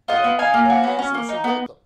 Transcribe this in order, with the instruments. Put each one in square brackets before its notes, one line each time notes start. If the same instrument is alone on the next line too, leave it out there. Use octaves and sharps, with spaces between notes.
[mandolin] F4 D#5 F#5
B3
D#4 F5 G#5
A#3
F#4
B3
C#4
A#3
D#4
B3